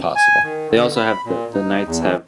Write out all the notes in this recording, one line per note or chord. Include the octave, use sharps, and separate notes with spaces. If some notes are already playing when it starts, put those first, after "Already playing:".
G#5
D#3
D3
B5
A#2
D#4
E2
E3